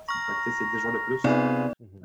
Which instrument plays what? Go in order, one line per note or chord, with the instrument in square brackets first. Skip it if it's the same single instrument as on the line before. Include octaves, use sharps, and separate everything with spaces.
[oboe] A#5 [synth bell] C#6 F6
[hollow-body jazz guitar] C3 [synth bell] B3 D#4 D5 [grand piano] F4 G#4 B4